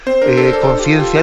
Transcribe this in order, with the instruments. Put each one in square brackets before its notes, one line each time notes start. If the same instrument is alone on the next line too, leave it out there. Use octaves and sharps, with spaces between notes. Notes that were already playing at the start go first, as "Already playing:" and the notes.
[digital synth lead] C4 [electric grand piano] C5
[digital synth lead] D4 [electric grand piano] A#4
[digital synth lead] D4 [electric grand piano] A4
[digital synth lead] D4 [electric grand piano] A4
[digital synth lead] D#4
D4
G4
F4
[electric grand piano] F4 [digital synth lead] G4